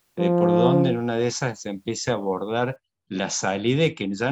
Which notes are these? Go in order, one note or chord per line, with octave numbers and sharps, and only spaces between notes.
F3